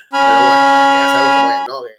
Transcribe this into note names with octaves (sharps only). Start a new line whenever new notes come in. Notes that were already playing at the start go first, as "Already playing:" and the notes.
C#4 G#5 B5 F6